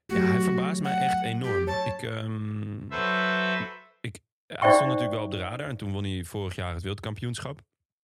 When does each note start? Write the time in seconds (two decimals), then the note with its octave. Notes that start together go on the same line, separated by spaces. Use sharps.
0.09 F#3 A3 F#4 G4
0.84 F#5
1.43 G4
1.67 C#5 A5
2.91 F#3 A4 B4 C5 E5
4.62 D#4 C5 D5 E5 G5 C#6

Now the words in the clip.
Ja, hij verbaast mij echt enorm. Ik, ehm, ik, hij stond natuurlijk wel op de radar. En toen won hij vorig jaar het wereldkampioenschap.